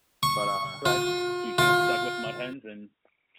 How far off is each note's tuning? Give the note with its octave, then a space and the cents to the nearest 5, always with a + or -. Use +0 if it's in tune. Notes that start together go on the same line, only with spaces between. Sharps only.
C#6 -10
F4 +35
F4 +25